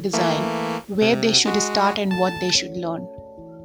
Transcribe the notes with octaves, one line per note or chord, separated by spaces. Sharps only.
E3 A3 A#3
C3
G#3 F#4
A5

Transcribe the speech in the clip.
design, where they should start and what they should learn?